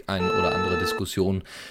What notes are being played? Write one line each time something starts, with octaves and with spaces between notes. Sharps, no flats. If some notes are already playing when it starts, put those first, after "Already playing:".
A2 A#3 A4 A5 E6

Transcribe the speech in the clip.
ein oder andere Diskussion